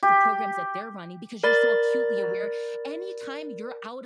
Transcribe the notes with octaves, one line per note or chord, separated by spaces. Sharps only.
G4
A#4 D5 B5 A6